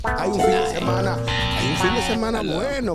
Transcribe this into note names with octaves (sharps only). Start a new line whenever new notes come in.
A3 B3
A4 F5 F#5
A#2 C4
F2
F#3 C#5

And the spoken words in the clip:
Hay un fin de semana, hay un fin de semana bueno